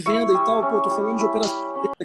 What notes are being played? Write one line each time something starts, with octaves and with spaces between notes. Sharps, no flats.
E4 C#6
G3
C#4
G3
E4 B5
G3
C#4